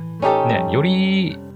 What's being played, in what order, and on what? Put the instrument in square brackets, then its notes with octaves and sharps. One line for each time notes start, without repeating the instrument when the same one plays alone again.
[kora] C#4 D#4 G4 A4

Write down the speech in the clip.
ね、より